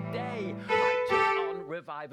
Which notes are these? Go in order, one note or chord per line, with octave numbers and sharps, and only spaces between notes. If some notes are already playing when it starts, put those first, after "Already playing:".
Already playing: A2 E3 G3
A4 B4
G4 A4